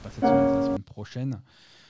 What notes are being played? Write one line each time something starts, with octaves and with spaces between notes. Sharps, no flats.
C#3 A#3 C#4 F#5